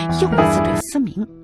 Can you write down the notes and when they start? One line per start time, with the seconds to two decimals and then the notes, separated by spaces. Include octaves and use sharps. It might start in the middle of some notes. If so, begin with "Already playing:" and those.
Already playing: E3
0.09 E2
0.32 A#4
0.38 G2 E4 G#4